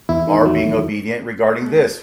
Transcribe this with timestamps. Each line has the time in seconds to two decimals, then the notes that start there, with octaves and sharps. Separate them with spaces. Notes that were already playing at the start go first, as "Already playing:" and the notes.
0.09 E2 E4
0.27 D#3
0.46 F#3
0.64 E2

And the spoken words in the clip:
are being obedient regarding this.